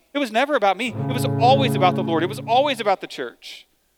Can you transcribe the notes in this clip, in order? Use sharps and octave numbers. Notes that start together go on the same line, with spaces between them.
A2 C#3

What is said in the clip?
It was never about me. It was always about the Lord. It was always about the church.